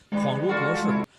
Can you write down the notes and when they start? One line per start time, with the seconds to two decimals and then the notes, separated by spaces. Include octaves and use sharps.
0.12 D#3 G3 G#3
0.49 F4 F#4 A4
0.88 C3 E4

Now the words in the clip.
恍如隔世。